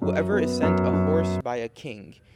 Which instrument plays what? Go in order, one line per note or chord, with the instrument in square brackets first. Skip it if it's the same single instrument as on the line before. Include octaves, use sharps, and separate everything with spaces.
[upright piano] F#2
B3
F#2
F#2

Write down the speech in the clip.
Whoever is sent a horse by a king,